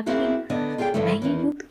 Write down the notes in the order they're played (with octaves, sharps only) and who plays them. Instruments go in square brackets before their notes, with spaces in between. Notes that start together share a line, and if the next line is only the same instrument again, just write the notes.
[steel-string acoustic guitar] A#3 C4 E4 F#4 G#4
D3 B3 D4 D#5
F4 G4 G#4 D5 G5
G2 D3 E3 F3 A3
E2 G2 D#3 E3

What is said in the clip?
कि मैं ये युद्ध